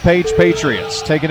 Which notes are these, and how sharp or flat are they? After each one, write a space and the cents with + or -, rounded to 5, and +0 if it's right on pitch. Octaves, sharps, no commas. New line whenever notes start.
A4 +0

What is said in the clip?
Page Patriots. Taking